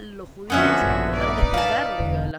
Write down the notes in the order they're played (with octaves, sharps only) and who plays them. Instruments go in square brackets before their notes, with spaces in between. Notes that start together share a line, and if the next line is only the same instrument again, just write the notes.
[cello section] F2 D3 F#4 [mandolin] B3 C#4 E5
[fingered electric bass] A#1 G2
[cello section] D#4 B4 D5
[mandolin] F5 A5
[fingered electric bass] E1 E2 D3